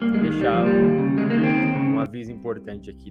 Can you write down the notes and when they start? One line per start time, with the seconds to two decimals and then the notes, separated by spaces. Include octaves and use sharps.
0.02 G2 A#3
0.14 G#3
0.21 D#3
0.40 C2 G3
0.54 F3
0.60 A#2
0.66 G3
0.79 D#2
0.98 C#3
1.17 D#2 G#3
1.30 A#3
1.37 D#3
1.44 C4
1.56 D#2
1.75 C#3